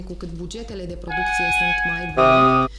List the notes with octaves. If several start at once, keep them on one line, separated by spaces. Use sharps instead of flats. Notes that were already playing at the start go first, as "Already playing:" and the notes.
F#5 G#5
C3 D#6